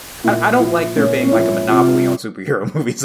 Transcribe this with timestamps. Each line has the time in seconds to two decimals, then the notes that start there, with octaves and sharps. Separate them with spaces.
0.24 A#2 E4
0.60 F3 E4
0.96 A#2 C#4
1.23 C#4
1.32 F3 E4
1.68 C3 F4